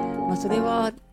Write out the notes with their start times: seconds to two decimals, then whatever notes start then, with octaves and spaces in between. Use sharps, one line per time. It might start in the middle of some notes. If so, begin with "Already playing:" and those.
Already playing: C#3 F#3 A#3 F4 A#4 G#5
0.18 C#3
0.49 F#3 A#3 F4 A#4